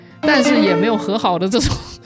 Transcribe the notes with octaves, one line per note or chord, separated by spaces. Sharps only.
D4
C#5
C#4
D4
A4